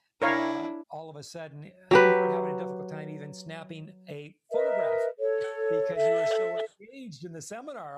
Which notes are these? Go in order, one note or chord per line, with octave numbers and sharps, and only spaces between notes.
D4 E4 A#4 C#5 F5
F#3 G4 B4
A#4 B4 D#5 E5
A4 C#5
A4 E5